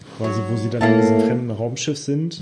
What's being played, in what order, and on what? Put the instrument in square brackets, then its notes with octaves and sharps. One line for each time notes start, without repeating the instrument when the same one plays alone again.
[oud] F#3
[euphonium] A2 [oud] A#3 E4 A4